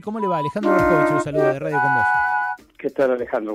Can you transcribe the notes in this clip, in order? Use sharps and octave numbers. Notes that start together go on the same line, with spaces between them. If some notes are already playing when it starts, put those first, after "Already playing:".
B5
D4 D#4 F4
D#4 F#4 G4 D#5
C#5
F#5 G#5 B5 F#6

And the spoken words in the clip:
¿Cómo le va? Alejandro Berkovich lo saluda de Radio con vos. ¿Qué tal, Alejandro?